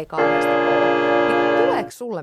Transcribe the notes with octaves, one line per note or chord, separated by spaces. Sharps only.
A#2 C#3 D4 F4 G#4